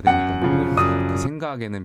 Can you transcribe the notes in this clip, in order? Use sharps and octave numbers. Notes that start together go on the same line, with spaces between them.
F#2 F#5
C#3 F3
F#2 D#6